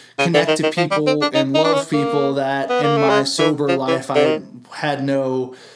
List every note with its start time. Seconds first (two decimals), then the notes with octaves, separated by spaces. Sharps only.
0.19 C#3
0.34 D3
0.48 D#3
0.63 D#3
0.77 F3
0.91 G3
1.07 C4
1.21 D4
1.35 D#4
1.55 D#4
1.64 D4
1.74 C#4
1.93 A#3
2.69 B3
2.83 A#3
2.97 A3
3.10 G#3
3.39 E3
3.68 F3
3.88 E3
4.15 D3
4.25 D#3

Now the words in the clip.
connect to people and love people that in my sober life I had, had no